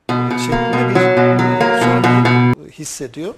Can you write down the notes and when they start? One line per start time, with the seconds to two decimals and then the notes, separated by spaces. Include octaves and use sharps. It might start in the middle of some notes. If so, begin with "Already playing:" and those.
0.09 B2
0.31 B2
0.52 A#3
0.73 B2
0.95 F#3
1.17 B2
1.39 F#3
1.60 A#3
1.81 B2
2.04 B2
2.25 B2